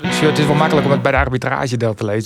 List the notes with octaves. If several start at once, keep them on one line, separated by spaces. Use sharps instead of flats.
F#3 B3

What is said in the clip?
het is wel makkelijk om het bij de arbitrage deel te lezen.